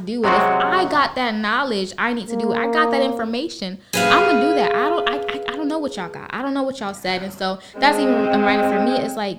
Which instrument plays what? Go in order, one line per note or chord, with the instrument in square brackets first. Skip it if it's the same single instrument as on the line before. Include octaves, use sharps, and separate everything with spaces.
[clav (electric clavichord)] C3 F#3 G#3 C4 F#4
[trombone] A#3
[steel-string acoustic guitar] G#4 B4 F5
[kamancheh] G#3 C4